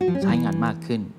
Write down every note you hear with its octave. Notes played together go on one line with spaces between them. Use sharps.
F#4
F3
C#4
G3
E3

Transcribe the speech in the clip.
ใช้งานมากขึ้น